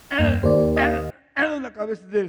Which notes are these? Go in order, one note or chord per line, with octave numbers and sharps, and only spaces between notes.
E2 G2 A#3
D#2 C5 D5
D#5 F5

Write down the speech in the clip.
Na cabeça dele.